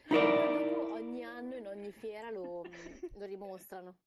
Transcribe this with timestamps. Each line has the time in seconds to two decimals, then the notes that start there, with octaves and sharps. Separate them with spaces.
0.11 D#4 E4 A#4 D5